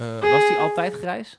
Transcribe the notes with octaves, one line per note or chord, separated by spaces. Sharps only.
G#4